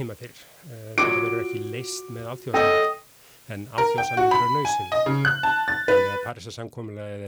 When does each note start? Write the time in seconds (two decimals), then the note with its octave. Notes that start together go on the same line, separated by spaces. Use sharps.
0.98 F4 F#4 C#5 D6 D7
2.54 A4 C#5 D#5 F#5 G5
3.78 A#4
3.98 G5
4.17 F#4
4.31 B5
4.65 G#5
4.92 D#5
5.06 C#3
5.25 F#6
5.43 A5
5.68 A6
5.88 B4